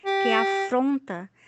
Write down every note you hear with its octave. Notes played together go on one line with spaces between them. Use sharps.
G4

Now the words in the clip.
que afronta